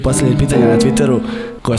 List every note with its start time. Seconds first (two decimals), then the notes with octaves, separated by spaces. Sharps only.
0.07 D3 G3 D#4
0.51 A3 B3 A#4 F#5 G#5